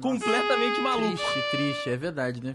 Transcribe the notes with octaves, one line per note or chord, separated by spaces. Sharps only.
G#4
D5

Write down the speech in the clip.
completamente maluco. Triste, triste, é verdade, né?